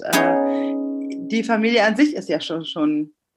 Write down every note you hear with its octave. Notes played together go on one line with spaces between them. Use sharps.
B3 C#4 D#4 G#4 C#5